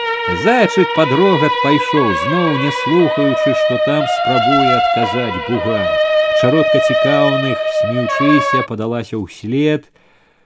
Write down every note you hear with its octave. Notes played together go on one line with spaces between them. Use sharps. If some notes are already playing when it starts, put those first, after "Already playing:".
Already playing: A#4
A#4
B4
C#5
B4
D#5
F5
B4
D#5
D#5
D#5
C#5